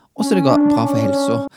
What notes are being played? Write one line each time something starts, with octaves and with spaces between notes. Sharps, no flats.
C#4
D4
C#4